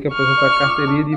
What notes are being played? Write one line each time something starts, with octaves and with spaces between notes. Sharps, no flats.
C#6 F6